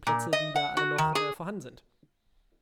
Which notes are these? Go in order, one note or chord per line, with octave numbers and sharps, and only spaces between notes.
A#2
D#5
F#5
F#4
D#3
G#4